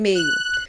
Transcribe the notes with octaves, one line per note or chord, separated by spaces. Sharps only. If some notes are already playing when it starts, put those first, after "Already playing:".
F#6